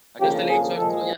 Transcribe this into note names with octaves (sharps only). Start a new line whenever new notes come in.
F2 C#3 F3 A#3 G4
G#4
A#2 F3 G#3 A4